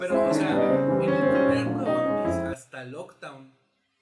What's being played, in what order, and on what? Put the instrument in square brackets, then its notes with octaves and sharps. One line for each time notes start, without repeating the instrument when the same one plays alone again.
[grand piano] G#3 C4 E4
[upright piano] C#4
[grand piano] D#3 [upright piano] D4
[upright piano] D4
[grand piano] G3 B3
[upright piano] D#4
[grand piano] C#3 [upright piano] C4
[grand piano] E3 G3
[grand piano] D3 [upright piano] C#4
[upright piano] C4
[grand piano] G3 A#3 D#4
[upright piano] C#4
[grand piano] A#2
F#3 A3 D4 F4
[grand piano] B2 [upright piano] D#4
[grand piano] G#3 C#4
[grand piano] F2 [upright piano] E4